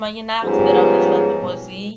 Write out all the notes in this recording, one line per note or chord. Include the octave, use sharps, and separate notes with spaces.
G#2 F3 G3 B3 C#4 G#4